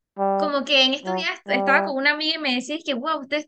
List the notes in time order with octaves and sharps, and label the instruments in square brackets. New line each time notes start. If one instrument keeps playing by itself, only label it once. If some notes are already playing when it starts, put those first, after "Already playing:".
[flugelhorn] G3
F#3
G3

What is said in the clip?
como que en estos días estaba con una amiga y me decía que, wow, ustedes